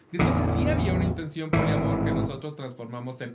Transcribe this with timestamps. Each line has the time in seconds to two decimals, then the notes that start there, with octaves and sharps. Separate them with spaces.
0.19 A1 E2 D3
1.53 G#1 A2 E3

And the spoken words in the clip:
Entonces sí había una intención poliamor que nosotros transformamos en.